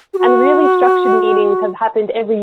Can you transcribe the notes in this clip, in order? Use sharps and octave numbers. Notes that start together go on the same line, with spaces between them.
G4
F#4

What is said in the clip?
and really structured meetings have happened every